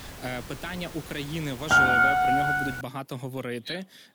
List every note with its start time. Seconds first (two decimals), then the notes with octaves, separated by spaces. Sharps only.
1.71 F#5 F6